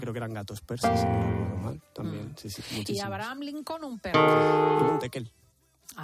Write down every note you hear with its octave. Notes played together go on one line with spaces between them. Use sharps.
F2 A2 A#3 G4 F5
D#3 F#4 G#4 A4